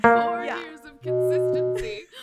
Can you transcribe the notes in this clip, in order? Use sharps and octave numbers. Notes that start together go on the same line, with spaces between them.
A#3
B2